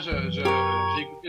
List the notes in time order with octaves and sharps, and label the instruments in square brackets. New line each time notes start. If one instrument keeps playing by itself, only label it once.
[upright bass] F#2 [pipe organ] E3
[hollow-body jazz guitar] G4 A#4 [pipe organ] A#5 C#6 G#6